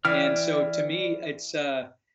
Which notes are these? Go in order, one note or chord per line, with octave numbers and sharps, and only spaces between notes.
E3 D5 G5 F6